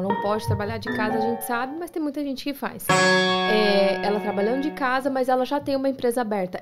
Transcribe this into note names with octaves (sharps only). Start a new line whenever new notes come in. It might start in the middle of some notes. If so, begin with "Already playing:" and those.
A#4
B2 B3 A4 A6 A#6
A4 C#5 F#5 G5 A5
F#3 C#5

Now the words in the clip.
Não pode trabalhar de casa, a gente sabe, mas tem muita gente que faz. É, ela trabalhando de casa, mas ela já tem uma empresa aberta.